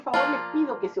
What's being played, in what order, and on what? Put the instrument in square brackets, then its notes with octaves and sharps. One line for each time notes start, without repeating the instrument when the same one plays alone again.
[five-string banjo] F3 A#3 D4 F4